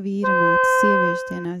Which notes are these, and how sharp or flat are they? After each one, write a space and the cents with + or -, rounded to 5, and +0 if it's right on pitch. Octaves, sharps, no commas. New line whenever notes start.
C5 -25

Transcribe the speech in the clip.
vīramātu sieviešu dienā